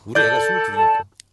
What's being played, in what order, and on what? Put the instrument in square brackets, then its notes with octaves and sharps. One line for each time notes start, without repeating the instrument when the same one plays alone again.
[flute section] A4 [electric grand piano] D5 G6
[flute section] A4 A5